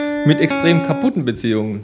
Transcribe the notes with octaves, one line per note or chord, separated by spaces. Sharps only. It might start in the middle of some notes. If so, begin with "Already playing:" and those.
Already playing: D4
C#4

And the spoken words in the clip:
mit extrem kaputten Beziehungen.